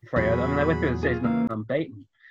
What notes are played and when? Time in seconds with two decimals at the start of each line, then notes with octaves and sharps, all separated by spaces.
0.16 E2 A#2 F#3 F#4 G#4 B5
1.03 F4 G#4
1.24 C#3 E3 A#3 F5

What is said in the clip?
Freo. I mean, they went through the season unbeaten.